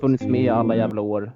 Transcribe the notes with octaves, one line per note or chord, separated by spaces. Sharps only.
G#2 C4
A#2
F#3